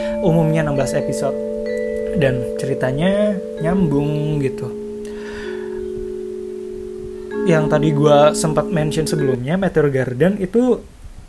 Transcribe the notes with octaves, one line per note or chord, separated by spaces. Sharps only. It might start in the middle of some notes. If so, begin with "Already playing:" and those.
Already playing: A3 F4 D5
B4
A4
B4
B4
A4
A3 C#4 F4 G#4
F#4
A3 C#4 F4 G#4
F#4
G#4